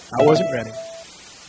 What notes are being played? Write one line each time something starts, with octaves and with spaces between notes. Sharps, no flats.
E5
F5
E5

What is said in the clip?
I wasn't ready.